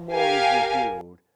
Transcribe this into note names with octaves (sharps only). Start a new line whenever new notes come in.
G4 A#4 F5 G#5